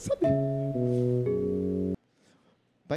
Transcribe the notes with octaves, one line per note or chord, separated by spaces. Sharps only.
C#3 E5
B2
F#2 G#4